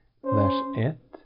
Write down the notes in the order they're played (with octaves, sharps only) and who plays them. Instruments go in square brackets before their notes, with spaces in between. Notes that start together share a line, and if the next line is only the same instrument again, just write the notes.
[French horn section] C#4 [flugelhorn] C5